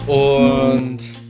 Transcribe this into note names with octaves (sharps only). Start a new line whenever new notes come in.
B3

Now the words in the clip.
Und